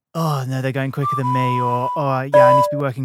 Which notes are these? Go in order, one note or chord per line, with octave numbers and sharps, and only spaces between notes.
D6
B5
D5 B5